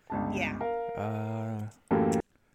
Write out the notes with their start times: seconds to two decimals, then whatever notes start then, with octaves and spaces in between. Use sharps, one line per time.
0.10 G1 C#2 A5
0.61 A#4 F5
1.91 F#2 A2 E3 A#3 G4 A4